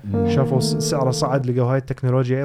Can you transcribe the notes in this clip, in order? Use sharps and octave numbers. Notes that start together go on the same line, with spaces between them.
D#3 A#3
D#3
D#3 A3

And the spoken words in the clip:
مم. شافوا سعره صعد لقوا هاي التكنولوجيا.